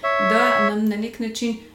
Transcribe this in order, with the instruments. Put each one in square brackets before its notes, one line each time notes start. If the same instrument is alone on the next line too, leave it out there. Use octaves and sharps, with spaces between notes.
[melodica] C#5 E5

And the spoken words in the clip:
da nam na nek način